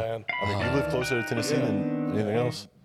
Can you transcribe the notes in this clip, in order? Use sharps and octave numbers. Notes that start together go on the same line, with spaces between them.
F5 B5
D#3 E3 D5 A5 F6
D#4 G5 F#6
D#3 B3 C4 D4
D#3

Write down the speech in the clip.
fan. I mean, you live closer to Tennessee Yeah. than anything And else.